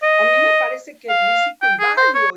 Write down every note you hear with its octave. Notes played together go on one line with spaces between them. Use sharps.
D#5
F5
G5
G#4
C5
C#5